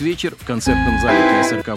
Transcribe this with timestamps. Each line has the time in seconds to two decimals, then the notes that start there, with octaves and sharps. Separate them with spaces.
0.66 A1 E2 C4 G#5
1.08 C4 D#4 E4 G4 B4 E5